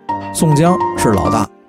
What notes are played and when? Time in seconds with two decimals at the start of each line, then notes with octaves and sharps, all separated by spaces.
0.09 G2 A#5
0.38 F3
0.52 A#5
0.66 F3 C6
0.80 A#5
0.96 G2
1.01 A#5
1.13 C6
1.25 D3 D6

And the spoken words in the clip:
宋江是老大，